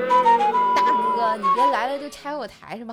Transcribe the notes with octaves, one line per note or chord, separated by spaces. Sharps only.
B5
A#5
G#5
B5
C#6
B5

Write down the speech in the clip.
大哥，你别来了就拆我台是吗？